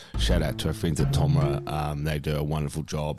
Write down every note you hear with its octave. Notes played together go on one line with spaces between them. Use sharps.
A1
A2
C#3
F4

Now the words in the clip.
Shout out to our friends at Tomra; um, they do a wonderful job.